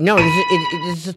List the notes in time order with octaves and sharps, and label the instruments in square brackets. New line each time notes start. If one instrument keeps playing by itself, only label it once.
[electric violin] B5 [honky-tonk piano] D#7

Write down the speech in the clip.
No, there's, it, it, there's